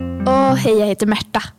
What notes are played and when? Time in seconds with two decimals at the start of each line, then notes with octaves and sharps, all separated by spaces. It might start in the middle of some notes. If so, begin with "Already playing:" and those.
Already playing: F2 C4
0.20 G3
0.48 C3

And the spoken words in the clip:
Och hej, jag heter Märta.